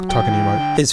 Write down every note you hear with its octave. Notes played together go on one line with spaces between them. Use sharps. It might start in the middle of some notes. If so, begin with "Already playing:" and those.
Already playing: F#3
G5
E3
D3